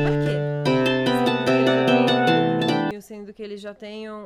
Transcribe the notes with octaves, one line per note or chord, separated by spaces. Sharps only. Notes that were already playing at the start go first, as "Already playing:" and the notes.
Already playing: D3 A5
D4
C3 G5 B5
A5 C6
B3 G5 B5
F#5 A5
C3 E5 G5
D5 F#5
B3 E5 G5
F#5 A5
E3 A5 C6
A5
D4 G5 B5